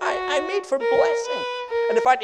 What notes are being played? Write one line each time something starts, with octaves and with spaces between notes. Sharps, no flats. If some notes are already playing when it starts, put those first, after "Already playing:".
Already playing: F#4
A#4
B4
A#4